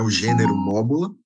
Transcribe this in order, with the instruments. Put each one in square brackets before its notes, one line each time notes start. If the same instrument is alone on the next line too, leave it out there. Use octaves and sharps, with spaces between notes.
[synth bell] F3 C4 G#5
A#5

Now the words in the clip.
O gênero móbula.